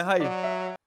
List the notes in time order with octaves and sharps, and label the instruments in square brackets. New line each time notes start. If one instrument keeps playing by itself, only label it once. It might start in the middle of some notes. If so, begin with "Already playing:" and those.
[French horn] F#3 [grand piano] D5
[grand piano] E5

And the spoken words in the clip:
Raí?